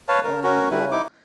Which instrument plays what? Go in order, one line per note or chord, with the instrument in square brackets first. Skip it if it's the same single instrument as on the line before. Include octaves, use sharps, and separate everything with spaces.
[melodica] B4 C#5 F5 A5
A#4
C#4 F#4 A#4
G3 E4 B4
D#4 E4 D6